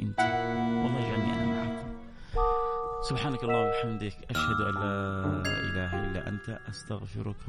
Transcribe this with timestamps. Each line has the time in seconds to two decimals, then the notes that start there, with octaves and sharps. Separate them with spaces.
0.18 A#2 A#3 E4 F#5
2.35 A#4 F#5 A5 D6 D#6
3.47 A#4 D#5 F#5 E6 B6 E7
4.35 D#2 D6 E6 F6
4.76 G2 A5
5.24 D2 G2 D3
5.45 C#3 D#5 G#6 C7 F7
5.93 F4 G4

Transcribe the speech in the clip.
أنت. والله يجعلني أنا معكم. سبحانك اللهم وبحمدك. أشهد أن لا إله إلا أنت. أستغفرك